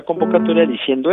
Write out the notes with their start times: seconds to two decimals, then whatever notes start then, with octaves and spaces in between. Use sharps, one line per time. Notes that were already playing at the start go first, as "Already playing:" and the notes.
0.16 F#3 A3
0.40 A3